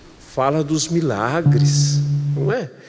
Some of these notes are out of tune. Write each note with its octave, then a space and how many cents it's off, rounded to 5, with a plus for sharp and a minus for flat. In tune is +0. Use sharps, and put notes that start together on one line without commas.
D3 -35